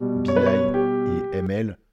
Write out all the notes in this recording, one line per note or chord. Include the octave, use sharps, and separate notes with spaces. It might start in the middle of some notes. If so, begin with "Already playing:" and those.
Already playing: B2 G3
C#5
B4
C#5
G4